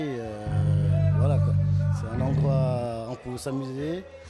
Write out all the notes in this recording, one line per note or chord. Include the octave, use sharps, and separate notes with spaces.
G1 F#2
D1 G#3